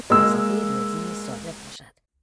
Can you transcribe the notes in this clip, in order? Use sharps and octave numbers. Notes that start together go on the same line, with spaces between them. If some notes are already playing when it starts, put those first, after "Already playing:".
G#3 A#3 E6